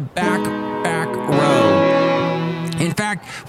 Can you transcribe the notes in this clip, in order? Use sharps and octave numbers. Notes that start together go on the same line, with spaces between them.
B2 G#3 D#4
E3 C#4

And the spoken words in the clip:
back back row. In fact,